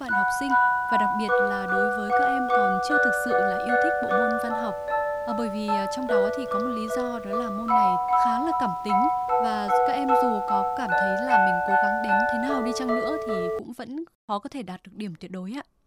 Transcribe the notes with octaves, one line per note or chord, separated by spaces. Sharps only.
F#5 B5 F#6
F#5 B5 F#6
F#5 B5 F#6
B4 F#5 D6 F#6
B4 F#5 D6 F#6
B4 F#5 D6 F#6
B4 F#5 D6 F#6
B4 D5 F#5 D6 F#6
B4 D5 F#5 D6 F#6
B4 D5 F#5 D6 F#6
B4 D5 F#5 D6 F#6
D5 A5 E6
D5 A5 E6
D5 A5 E6
D5 A5 E6
B4 E5 D6
B4 E5 D6
B4 E5 D6
B4 E5 D6
F#5 B5 E6
F#5 B5 E6
F#5 B5 E6
F#5 B5 E6
B4 F#5 A5 E6
B4 F#5 A5 E6
B4 F#5 A5 E6
B4 F#5 A5 E6
D5 F#5 A5 F#6
D5 F#5 A5 F#6
D5 F#5 A5 F#6
D5 F#5 A5 F#6
A4 E5 D6
A4 E5 D6
A4 E5 D6